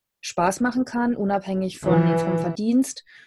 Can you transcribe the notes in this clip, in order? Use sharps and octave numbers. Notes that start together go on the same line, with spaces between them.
E3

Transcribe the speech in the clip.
Spaß machen kann, unabhängig von, vom Verdienst